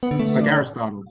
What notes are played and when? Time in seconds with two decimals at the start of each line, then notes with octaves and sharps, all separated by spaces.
0.03 B3
0.11 D3
0.19 A3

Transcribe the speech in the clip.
So, like Aristotle.